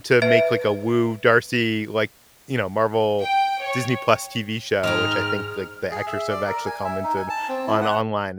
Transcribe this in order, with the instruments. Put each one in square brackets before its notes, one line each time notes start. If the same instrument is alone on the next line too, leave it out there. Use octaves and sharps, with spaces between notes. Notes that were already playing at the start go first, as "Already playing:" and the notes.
[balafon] B4 E5
[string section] G5
C#5
[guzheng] G#2 D#4 G5 [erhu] F6
[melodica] G#4
E5
D5
A#4
G#5
E5
D#4
G#5
A5
C4
E4
F#5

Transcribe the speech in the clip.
to make like a woo darcy like you know Marvel Disney Plus TV show, which I think like the actors have actually commented on online.